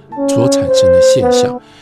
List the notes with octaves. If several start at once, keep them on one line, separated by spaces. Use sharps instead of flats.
C#4
C5
B3